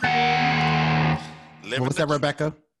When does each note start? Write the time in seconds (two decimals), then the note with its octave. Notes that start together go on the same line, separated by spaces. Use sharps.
0.04 D#2 F#5